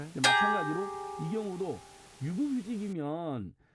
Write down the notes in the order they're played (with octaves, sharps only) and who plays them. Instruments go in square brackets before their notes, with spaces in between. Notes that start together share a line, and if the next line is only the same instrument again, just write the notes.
[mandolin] G4 G#4 A#5 G6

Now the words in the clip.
근데 마찬가지로 이 경우도 유급 휴직이면